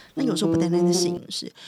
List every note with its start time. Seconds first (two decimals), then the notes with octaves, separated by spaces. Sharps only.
0.16 D#3
0.43 E3
0.72 F3
0.94 F#3
0.99 F3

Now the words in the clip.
那有时候不单单的是饮食，